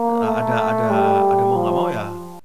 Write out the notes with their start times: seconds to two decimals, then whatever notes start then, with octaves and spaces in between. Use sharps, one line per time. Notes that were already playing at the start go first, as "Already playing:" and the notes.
Already playing: A#3
0.24 A3
0.90 G3
1.56 F3